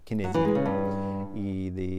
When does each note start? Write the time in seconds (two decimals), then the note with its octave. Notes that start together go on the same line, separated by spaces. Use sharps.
0.24 F#3
0.34 E3
0.45 G#3
0.55 C#3
0.66 G2